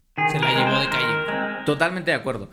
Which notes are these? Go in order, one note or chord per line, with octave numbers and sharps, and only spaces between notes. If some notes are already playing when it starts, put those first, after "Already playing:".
D#3 G#4
A#4
G#3 C4
C5
D#3 A#4
G#3 C4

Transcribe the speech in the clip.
se la llevó de calle, güey. Totalmente de acuerdo.